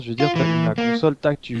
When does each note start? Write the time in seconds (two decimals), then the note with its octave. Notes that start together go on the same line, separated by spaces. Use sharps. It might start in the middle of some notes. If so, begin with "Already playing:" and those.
0.20 F4
0.36 E3
0.78 A#3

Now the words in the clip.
Je veux dire, t'allumes la console, tac, tu Mhm.